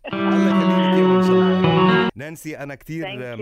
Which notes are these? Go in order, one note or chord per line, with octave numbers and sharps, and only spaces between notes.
G3 E4
F#3
F#4
F#4
E3
F#3
A#3